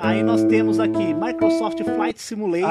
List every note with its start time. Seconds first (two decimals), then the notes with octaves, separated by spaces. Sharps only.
0.03 A2
0.49 A2
0.94 E4
1.41 E4
1.87 B3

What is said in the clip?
Aí nós temos aqui Microsoft Flight Simulator.